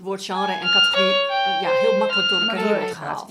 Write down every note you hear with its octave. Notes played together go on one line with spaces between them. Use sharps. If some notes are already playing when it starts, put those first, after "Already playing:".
G#5
F6
C#5
G5
C5
F6
A4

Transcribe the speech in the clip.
woord genre en categorie ja, heel makkelijk door elkaar heen wordt gehaald.